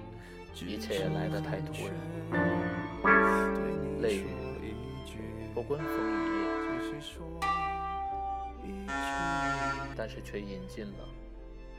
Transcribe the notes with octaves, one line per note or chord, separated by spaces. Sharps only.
D#3
F#2 F3 D4 A6
G3 C#4 E4 G4 A4
D3 E4
G4
C#3